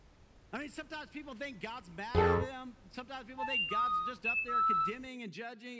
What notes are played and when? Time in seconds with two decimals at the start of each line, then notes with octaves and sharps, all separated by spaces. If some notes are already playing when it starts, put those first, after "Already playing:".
2.15 F2 G#4 A4
3.38 A5
3.50 F7
3.70 D#6
4.25 E7
4.48 E6